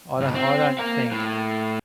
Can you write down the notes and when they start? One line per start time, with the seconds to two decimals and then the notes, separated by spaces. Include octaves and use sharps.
0.21 C#2
0.35 C4
0.79 A#4 F5
1.12 A2